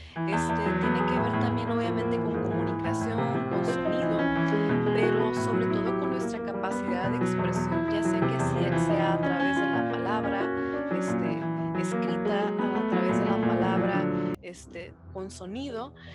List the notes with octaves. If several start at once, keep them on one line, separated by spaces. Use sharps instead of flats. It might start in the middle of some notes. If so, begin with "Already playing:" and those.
E3
E2
E2
F#3
B3
G#4
A2
A2
A2
A#3
F3
A#3
E3
G#2
E3
E3
A2
A2
C3
C3
F3
C4
D#4
E3
C#4
E3
G#3
B2
G#3
F#4
B3
A2
F#3
E4
G4
E4
A#3
A#3
G3
B3
B3
B2
F#3
E2
E2
E4
E4
F#3
C3
E2
F3
E3
D#4
E3
C#4
C#4
F4
A#2
A#3
A#3
C#4
F#4
C#4
D4
F#3
A#2
E3
E3
E3
F#3
A#3
F#3
G#3
G#3
B3
A3
F#3
A#2
A3
A#2
F3
F#3
D3